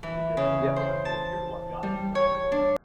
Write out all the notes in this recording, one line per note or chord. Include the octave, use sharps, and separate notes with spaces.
E3
C#3
C5
A5
G3
C#5
D4